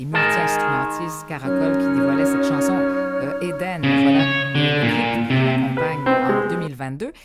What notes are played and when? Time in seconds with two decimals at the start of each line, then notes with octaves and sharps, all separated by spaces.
0.14 D#3 G#3 A#4 A5
1.45 F#2 D#4 C#5 F6
3.83 C#3
4.19 C#5
4.55 D3
4.82 A#2
5.30 C3
5.77 B4
6.06 C4
6.29 G#3